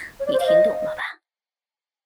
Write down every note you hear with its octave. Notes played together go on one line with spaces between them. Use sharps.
C#5
D5
C5
F5
D#5